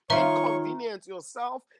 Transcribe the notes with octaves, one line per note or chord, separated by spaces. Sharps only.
D#3 F4 B4 C#5 E5 A#5